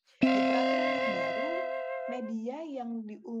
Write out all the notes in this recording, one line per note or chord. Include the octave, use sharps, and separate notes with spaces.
C4 C5 E5 F5